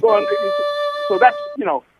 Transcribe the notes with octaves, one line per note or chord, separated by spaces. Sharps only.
D5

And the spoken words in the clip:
going- so that's you know